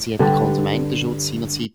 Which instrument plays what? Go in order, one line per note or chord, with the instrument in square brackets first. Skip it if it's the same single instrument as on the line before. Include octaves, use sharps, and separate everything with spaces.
[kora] G2 D3 G3 D4